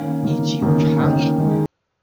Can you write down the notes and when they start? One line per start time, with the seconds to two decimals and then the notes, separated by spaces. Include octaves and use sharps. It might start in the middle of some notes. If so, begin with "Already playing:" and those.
Already playing: D#3 A#3 C#4 C#5 F5
0.23 D#3 A#3 C#4
0.61 D#3 A#3 C#4
0.99 D#3 A#3 C#4 D#5 G5
1.38 D#3 G#3 D#4